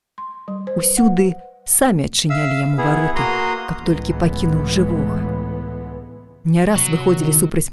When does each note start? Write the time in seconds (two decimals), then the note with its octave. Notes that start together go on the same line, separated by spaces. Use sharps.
0.18 C6
0.48 G3
0.67 C5
0.80 B4
0.97 F#5
2.30 E5 F5 E6
2.78 B3 E4 G#4
3.15 A#3 F#4 A#5 C6 D#6
3.79 C#2 A2 E3 G#3 B3
6.76 C3 F#3
7.17 D#3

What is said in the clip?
Усюды самі адчынялі яму вароты, каб толькі пакінуў жывога не раз выходзілі супраць